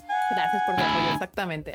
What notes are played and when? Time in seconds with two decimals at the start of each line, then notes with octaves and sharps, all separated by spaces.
0.10 F#5 G#5
0.78 D2 E4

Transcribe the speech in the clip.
Gracias por su apoyo, exactamente.